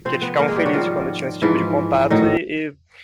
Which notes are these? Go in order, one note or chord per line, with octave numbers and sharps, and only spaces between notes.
C3 F3 C4 C5
B3 B4
A#3 A#4
G#3 G#4
G3 G4
F#3 F#4
G#2 D#3 F3 G3 F4
G#2 E3 F3 E4
A2 D#3 F#3 D#4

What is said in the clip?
que eles ficavam felizes quando tinham esse tipo de contato e, e,